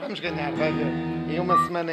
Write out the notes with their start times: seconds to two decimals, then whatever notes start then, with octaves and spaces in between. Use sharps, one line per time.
0.25 E2 G#4
0.56 D#3 B3 A#5 A6
1.50 D6 A#6 B6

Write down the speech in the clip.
Vamos ganhar, vai ver. Em uma semana